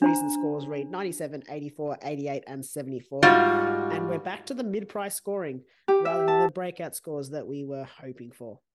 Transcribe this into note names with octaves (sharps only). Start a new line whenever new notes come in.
D4 C5 A#5
G#2 G3 F4 F#4
G4
E5
A5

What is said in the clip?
recent scores read 97, 84, 88, and 74. And we're back to the mid price scoring rather than the breakout scores that we were hoping for.